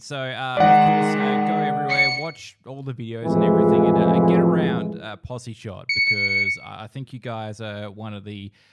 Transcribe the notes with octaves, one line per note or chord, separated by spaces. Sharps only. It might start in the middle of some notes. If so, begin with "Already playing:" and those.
D#3 G#3 D5 F#5
C#7
F2 A2 C3 E3 F3 G#3
C#7